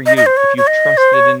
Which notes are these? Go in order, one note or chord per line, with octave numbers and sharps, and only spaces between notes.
D#5
D#5
C5
C#5
C#5
D#5
C5
C#5